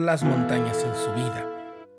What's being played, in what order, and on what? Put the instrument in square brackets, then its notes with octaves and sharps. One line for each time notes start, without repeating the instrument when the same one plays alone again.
[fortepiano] B2 E3 [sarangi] E4 [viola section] A4 [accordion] F5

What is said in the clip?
las montañas en su vida,